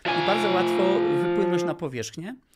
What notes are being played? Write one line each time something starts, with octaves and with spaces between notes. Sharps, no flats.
F3 G#5